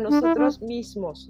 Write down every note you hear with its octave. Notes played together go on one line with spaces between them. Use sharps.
D4
E4
D4